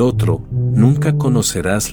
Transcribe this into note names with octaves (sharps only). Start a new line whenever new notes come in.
A2
B2
C3
D3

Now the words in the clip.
otro, nunca conocerás